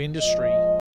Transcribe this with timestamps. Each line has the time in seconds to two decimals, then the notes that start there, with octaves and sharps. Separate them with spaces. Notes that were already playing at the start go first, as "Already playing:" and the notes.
0.19 A#2 F3 G#3 D#5